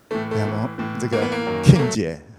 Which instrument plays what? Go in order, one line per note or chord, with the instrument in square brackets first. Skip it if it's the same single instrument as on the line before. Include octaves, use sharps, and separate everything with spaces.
[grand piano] A2 E3 A3
A3
A2 E3
A2 E3
A2 E3 A#3
B3
A#3
F#2 D#3 F#3
A#3
F#3 A3